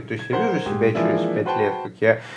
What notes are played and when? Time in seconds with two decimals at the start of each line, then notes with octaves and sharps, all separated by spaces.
0.19 G#6
0.32 A#4 C5 F#5
0.66 G#2 G4
0.95 E3 F3 G#3 A#3 D4 E4
1.45 F#4 B4 C5 G5 A5